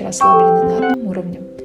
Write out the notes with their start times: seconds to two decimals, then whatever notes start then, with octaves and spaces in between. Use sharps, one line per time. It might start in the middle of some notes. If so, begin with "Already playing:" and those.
0.21 G5 C#6 E6
0.33 A4
0.62 C4
0.78 C4 F#5